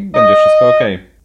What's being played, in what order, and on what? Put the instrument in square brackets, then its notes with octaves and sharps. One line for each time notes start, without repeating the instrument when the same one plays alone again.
[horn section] D#5